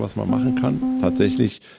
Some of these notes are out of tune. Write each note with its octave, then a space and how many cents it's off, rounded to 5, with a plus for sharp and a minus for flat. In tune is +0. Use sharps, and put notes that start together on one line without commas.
C4 -45
C4 -25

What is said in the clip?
was man machen kann. Tatsächlich